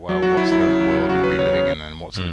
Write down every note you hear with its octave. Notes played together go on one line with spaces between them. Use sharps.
F#3
F#3 F#4
F#3 E4
F#3 E4
C#3
F#3
C#3
F#3 F#4
F#3 B4
C#3 C#5
C#3